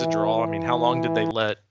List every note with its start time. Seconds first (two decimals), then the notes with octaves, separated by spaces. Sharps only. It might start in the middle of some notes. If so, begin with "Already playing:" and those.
Already playing: E3
0.34 E3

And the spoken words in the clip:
a draw. I mean, how long did they let